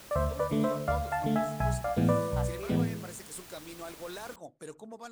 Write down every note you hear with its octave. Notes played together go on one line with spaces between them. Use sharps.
D5
D2 C5 E5
B4 D5
D3 A3
C5 E5
D2 D5 F5
F5 A5
D3 A3
E5 G#5
B1 E5 G#5
D5 F5
A2 E3 G#3 B3
B4 D5
B1
A2 E3 G#3 B3